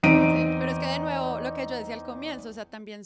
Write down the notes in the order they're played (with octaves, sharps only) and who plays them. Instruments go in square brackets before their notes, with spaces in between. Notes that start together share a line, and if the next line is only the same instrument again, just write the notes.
[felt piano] E2 C4 D#4 D7 D#7